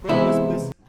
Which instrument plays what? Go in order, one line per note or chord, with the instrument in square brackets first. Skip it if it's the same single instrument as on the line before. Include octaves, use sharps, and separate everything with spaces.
[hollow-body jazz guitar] C3 E3 G#3 B3 E4